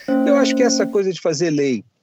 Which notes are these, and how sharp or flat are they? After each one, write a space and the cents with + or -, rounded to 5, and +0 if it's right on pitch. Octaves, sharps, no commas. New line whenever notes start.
A#3 -20 C#4 +0 C5 +0